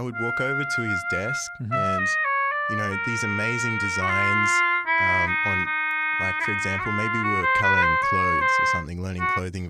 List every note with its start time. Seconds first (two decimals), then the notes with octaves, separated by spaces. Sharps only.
0.15 F5
1.72 E5
1.99 D#5
2.25 C#5
2.52 D5
2.91 A#4
4.01 F#4
4.08 F4
4.87 E4
5.27 D#4
5.65 D#4
6.40 E4
6.45 D#4
6.79 F#4
6.84 F4
7.23 F#4
7.42 C5
7.63 B4
7.76 B4
7.83 C5
8.02 C#5
8.41 C5
9.20 F#4